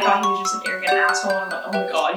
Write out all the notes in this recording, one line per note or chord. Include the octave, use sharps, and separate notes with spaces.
G4 D5 F#5 B5
C#6
E6
F#6
G4 D5 F#5 G6
F#6
G6
F#6
G4 B4 E5 G5 F#6